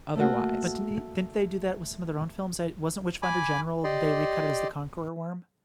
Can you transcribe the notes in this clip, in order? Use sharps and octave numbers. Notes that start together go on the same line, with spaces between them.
A3 A#3 F#4
G#5 B5 D6
G4 D5 D#5 C6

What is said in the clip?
otherwise. but didn't, didn't they do that with some of their own films I, wasn't witchfinder general they recut it as the conqueror worm